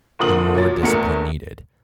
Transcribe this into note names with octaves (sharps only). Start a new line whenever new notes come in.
F#1 A#2 D3 A#4 D#6 F#7
A#2 F#3 A6
G1 E2 A3 A#4 C#7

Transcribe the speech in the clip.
the more discipline needed,